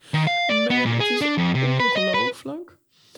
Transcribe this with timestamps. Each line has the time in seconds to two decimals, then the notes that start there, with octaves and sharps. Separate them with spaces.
0.14 D#3
0.27 F5
0.50 D5
0.70 B3
0.86 A#2
1.00 G#4
1.21 D4
1.38 F2
1.55 C3
1.80 B4
1.96 D#5
2.14 B4